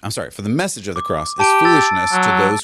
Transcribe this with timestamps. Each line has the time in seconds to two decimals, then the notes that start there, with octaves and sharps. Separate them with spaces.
0.96 D6
1.40 G4 A5 D7
1.65 E6 A6
2.13 F#3